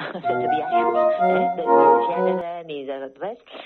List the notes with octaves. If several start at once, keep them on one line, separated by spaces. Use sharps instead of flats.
B2 F5
F#5
A#3 F4 F5
D#5
F#3 F5
A#3 C#4 F4 A#4
G#4
A#4
F#3 B4